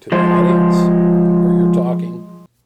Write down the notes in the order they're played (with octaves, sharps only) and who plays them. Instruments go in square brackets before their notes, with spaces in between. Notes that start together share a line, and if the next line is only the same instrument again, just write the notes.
[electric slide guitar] F3 G#3 C5